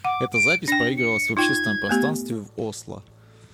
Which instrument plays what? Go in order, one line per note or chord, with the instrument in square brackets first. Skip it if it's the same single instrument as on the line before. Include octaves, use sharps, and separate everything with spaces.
[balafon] F#5 [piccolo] D6
[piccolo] D7
[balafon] D4 G5 [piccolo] A#6
[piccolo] C#7
[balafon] D#4 F4 G5 [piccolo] G#6
[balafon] A3 B3 G4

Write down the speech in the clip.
Эта запись проигрывалась в общественном пространстве в Осло.